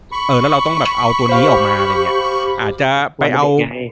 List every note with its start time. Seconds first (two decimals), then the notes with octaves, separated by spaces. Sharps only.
0.11 B5 C#6
1.29 G4 C5 F5